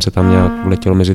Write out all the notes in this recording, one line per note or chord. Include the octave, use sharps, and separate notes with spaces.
A#3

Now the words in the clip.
se tam nějak vletěl mezi